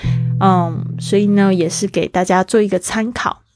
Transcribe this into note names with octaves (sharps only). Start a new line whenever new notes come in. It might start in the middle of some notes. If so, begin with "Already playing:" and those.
B2 E3